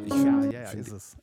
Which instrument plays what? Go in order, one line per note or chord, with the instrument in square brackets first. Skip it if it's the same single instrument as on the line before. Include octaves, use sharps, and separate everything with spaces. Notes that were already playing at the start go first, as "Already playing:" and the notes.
Already playing: [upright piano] G#2
[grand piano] C#4 C#5
[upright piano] C#4